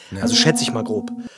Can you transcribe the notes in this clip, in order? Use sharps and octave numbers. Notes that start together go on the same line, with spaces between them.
A#3 B3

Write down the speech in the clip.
Also schätze ich mal grob.